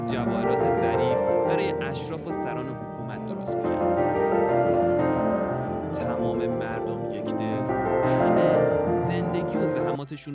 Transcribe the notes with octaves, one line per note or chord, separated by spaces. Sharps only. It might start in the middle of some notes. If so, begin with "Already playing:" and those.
Already playing: A#2 F3
C2
G3
D3 G4 A#4
F2 F4 A4
F3 G4 A#4
D3 A4 C5
G2 A#4 D5
F3 A4 C5
D#3 G4 A#4
F2
G3
D3
D#2
G3 D#4 G4
D#3
G2
G3
C3
D2
G3
D3 D4 F4
F2 C4 D#4
G3 D4 F4
D3 D#4 G4
G2 G4 A#4
G3 F4 A4
C3 D4 F4
F2
D4 F4
F3
D3 C4 D#4
D2 D4
G3 D4
C3
F2
D#3
D5
A#2 A4 C5
C2 F4 A4
F3 A4 C5
D#3 G4 A#4
D#2 G4
F4 A4
G3
F3 D4
A2
C4 D#4
A2
C3 C4 D#4
C2 D#4 G4
F3 A4 C5
C3 C4 D#4
D2 D4 F4
D#3 C5 D#5
D3 A#4 D5
F2
F3
D3
D#2
F3
D#3 A4 C5
F4 A4